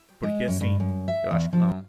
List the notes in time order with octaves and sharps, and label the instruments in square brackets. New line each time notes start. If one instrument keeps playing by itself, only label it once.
[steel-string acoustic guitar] G#3
F#2
G2
F#2
E5
E2
F3